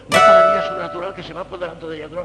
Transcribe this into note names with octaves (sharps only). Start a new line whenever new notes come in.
D5 E5 F#5